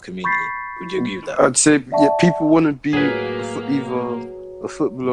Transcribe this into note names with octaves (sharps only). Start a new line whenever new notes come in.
B5 C#6 G6 A6 B6 C7
D5 E5 F#5 A5 C#6
A2 F#3 A#3 F#4 G#4 B4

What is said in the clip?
community. Would you agree with that? I'd say yeah, people want to be either a footballer